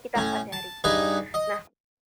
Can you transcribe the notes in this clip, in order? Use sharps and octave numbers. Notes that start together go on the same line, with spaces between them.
A2 C#4
A5
G2 D#4 G#4 B4
D#5